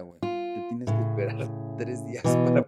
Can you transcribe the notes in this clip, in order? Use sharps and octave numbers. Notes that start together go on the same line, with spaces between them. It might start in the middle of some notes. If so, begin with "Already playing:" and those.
F4
A2 C#3
B2 E3